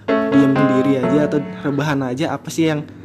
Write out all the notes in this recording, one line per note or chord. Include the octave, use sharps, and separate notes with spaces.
A3 C#4
A3 C#4
G#3 C4
F#3 A3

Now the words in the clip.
diam diri aja atau rebahan aja apa sih yang